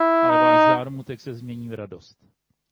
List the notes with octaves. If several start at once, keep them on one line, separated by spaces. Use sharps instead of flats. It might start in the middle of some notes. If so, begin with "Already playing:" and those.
Already playing: E4
D#4